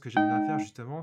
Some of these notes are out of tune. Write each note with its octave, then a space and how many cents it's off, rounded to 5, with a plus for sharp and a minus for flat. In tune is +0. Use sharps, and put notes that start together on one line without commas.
G#3 +40 D#4 +0 G5 -30